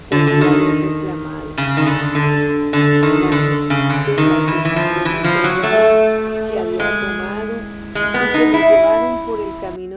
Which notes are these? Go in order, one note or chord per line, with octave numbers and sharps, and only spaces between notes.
D3
D3
D#3
C#3
D#3
D3
D3
D3
D#3
D3
C#3
D3
D#3
E3
E3
F3
E3
F3
F#3
A3
G#3
G#3
B3
D#4
E4